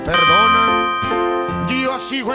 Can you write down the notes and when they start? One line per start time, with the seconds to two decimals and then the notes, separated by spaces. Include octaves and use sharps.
0.14 C6 D#6 G6 A#6 D7 G7